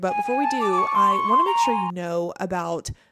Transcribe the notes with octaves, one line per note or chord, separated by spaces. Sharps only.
G#5
G#5
A5
D6
D6
C#6
C6
C#6
C6
A#5
G#5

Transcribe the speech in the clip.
But before we do, I want to make sure you know about